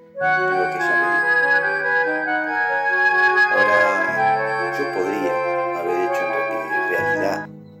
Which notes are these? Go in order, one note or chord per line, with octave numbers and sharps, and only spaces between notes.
C#5
F#5 F#6
F#4
G5 G6
F#4
F4 G#5 G#6
G#4
B4
C#4
F#6
G4 G5 G6
B4 G#5 G#6
D#4 G5 G6
D#4 F#5 F#6
A#4 G#5 G#6
C#5
F#4
F#4
G#4
C5
E4
E4
A4 G5 G6
C#5
G5 G6
F4
G5 G6
F4
A4 G5 G6
C5
G5 G6
F4
G5 G6
F4
G#4
C#5
E4
E4
F#4 G#5 G#6
B4
D#4